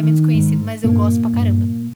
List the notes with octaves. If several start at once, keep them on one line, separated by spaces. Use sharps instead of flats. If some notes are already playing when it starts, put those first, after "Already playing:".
Already playing: D#3
G#2
G2 A#2 A#3
G2